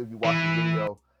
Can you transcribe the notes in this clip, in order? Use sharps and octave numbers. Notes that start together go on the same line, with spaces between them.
E3